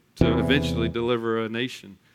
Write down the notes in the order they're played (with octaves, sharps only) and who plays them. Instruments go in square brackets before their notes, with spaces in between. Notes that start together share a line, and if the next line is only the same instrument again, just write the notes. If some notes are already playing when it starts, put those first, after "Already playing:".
[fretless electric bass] E2 C3 E3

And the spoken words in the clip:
to eventually deliver a nation.